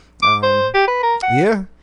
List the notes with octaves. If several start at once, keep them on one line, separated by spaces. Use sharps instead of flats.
D6
C5
G4
B4
A#4
F#5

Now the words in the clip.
um, yeah.